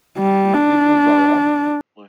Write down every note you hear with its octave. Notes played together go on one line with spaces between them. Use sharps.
G3
D4